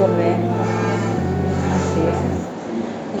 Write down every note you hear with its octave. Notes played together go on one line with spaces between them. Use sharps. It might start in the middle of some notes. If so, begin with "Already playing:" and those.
Already playing: A2 F3 A4
A4
F2 C#3 F#3 F#4
A4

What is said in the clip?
Correcto. Así es.